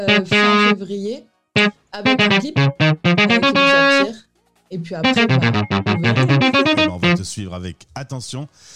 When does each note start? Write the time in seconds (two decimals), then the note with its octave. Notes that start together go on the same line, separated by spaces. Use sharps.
0.08 G#3
0.32 G#3
1.56 G#3
2.06 C4
2.19 G#3
2.31 G3
2.57 C#3
2.81 D#3
3.05 F3
3.18 G#3
3.30 A#3
3.43 C#4
3.56 C#4
5.04 C4
5.17 A#3
5.29 C3
5.42 A#2
5.54 G#2
5.71 G2
5.87 G#2
6.04 A#2
6.16 C3
6.29 C#3
6.41 C4
6.54 C#4
6.66 D#4
6.78 D#4
7.03 F3